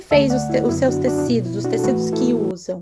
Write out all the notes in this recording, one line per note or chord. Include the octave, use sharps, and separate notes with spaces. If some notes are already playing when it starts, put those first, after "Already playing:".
D2 D3 A3 E5 A5
D5 F#5
E4
F#4
F#2 D3 F#3 B3 E4
D4 F#4
D4 F#4
D4
B2 B3 E4
E4
D4 F#4
A4
A2 E3 A3 F#4 B4
E4 A4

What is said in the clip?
fez os, te os seus tecidos, os tecidos que usam,